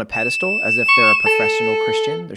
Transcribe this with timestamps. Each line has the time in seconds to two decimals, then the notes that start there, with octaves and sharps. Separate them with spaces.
0.12 E7
0.89 C#6
1.26 A4